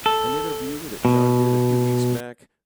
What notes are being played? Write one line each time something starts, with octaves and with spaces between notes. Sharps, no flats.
A4
B2